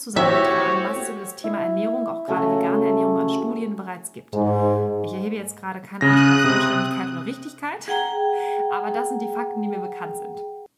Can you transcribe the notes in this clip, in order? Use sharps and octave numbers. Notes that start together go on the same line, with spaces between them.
A2 C4 F#4 G4 C#5 E5
E4
C#3 F#3 A3 A4
G#2
C#3 D#6 F#6 A#6
C3 C4
G#4 F#5 G5 A#5